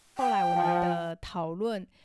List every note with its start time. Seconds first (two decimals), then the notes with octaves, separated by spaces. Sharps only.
0.18 G5
0.55 F3